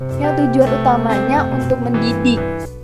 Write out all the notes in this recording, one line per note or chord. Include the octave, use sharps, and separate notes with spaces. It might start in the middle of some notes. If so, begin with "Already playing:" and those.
Already playing: C3
G4
A3
C4
B2 C4
B2
E3
G2
E3